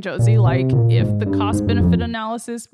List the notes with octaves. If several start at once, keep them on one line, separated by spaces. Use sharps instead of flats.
A#2
C3
A#2
G#2
G2
G#2
G2
F2